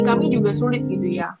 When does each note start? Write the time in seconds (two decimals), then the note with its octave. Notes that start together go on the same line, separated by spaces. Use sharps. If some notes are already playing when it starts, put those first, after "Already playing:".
Already playing: C#3 G#3 B3 A#4
0.12 F3
0.33 D3
0.54 D3
0.74 C4
0.94 G3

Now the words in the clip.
kami juga sulit gitu ya.